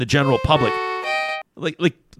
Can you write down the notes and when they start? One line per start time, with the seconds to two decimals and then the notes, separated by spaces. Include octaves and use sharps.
0.21 C5
0.54 F#4 A4
1.04 D#5 G5